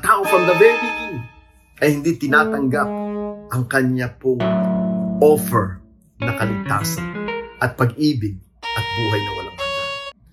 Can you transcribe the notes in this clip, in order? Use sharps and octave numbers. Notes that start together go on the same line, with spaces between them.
D#4 A4 G#5 A5
A3
G#3
F#2 A2 F#3 F#4 E5
C#4
G3
C#3
E3
F3
G#3
A#4
A#4
C#5